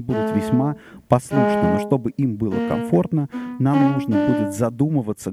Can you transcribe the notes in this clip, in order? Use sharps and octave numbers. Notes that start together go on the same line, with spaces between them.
A3
G#3
A#3
B3
C#4
D4